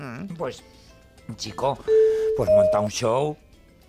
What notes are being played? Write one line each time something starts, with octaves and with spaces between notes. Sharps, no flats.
A4
D#5